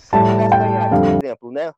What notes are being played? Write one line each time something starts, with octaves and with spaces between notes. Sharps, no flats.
A2 G3 A5
G5
F2 D3 G3 F5